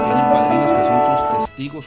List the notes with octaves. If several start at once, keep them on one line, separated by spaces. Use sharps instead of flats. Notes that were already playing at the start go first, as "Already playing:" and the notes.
Already playing: A3 B3 D4
B3
D4
E4
E4
F#4
A4
A4
A3